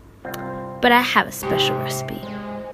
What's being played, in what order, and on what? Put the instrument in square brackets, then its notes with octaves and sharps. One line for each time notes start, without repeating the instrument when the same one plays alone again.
[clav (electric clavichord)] C2 C4 F4
[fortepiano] G#2 [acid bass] C3 [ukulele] G4
[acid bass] G#3 [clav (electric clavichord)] C5